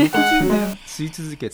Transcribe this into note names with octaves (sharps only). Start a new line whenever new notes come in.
G#3 F#5
F#3
G#3